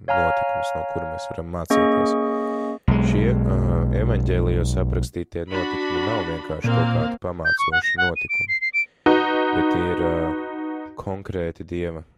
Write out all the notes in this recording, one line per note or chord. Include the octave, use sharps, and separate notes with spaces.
C#5 F5 G#5 A#5 F6
A#3 C#4 G#4 D#5 C#6
B1 G#3
D4 F#4 B5
A#2 A#3 C4 F5
G6
C#6
F#5
A#6
F#5
D#7
D7
C7
C7
D7
D#4 F#4 B4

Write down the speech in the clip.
notikums, no kura mēs varam mācīties. Šie uh, evaņģēlijos aprakstītie notikumi nav vienkārši kaut kādi pamācoši notikumi, bet ir uh, konkrēti dieva